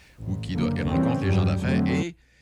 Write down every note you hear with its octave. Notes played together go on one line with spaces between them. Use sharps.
A1
F#1 D3 A#3
C#3 E3 G3 C4 C#4
G2 C#3 F#3 G3
F2 D3 F#3 A3 C4